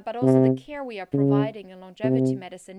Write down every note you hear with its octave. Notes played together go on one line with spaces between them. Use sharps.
C3
C#3
C3